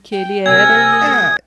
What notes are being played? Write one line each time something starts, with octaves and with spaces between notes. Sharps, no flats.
G5
C3 A#4 G#5 E6 G#6
D#6